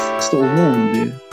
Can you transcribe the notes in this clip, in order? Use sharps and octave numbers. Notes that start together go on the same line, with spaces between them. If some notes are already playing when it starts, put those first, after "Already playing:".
Already playing: A3 E4 G4 C#5
C#4 F#4 A4